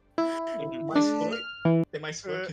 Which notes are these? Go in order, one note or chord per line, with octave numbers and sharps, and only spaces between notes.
E4
D4
F6
E3